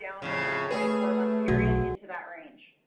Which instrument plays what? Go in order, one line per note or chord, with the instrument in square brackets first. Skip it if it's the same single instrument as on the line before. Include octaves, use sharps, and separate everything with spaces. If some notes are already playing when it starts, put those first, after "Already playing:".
[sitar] F2 A2 C#3
[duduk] A3 [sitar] G#4 [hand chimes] B4
[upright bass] B1 [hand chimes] F#4